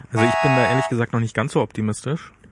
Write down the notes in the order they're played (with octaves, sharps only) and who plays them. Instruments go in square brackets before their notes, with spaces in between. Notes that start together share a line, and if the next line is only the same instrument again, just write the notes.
[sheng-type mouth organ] E5 F#5 G#5 A#5 C#6 D#6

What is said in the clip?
Also ich bin da ehrlich gesagt noch nicht ganz so optimistisch,